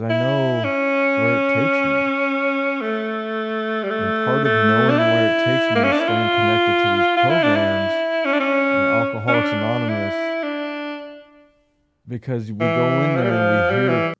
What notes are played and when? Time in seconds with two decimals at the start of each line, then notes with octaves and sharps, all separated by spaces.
0.10 E4
0.64 C#4
2.81 A3
3.83 G3
3.90 A3
4.45 A3
4.90 D4
4.99 E4
5.75 A#3
5.84 C#4
5.92 D4
6.00 E4
6.08 F4
7.17 F4
7.30 E4
7.43 D4
7.56 E4
8.25 C#4
8.33 D4
8.40 C#4
9.28 C#4
9.34 D4
9.89 E4
10.43 D4
12.60 E3
13.15 F3
13.23 G3
13.30 F3
13.70 G3
13.88 E3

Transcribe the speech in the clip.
I know where it takes me. And part of knowing where it takes me is staying connected to these programs and Alcoholics Anonymous because we go in there and we hear